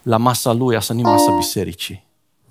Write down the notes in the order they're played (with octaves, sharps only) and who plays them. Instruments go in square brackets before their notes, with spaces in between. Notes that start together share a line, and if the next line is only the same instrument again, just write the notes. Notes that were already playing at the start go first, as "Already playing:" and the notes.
[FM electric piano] D4 F4 [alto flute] A#5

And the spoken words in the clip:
la masa Lui, asta nu e masa bisericii.